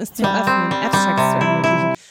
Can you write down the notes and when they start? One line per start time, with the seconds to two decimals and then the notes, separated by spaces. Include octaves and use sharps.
0.24 G3
0.47 C4
0.71 G3
0.93 G3
1.17 C3
1.41 E4
1.64 E4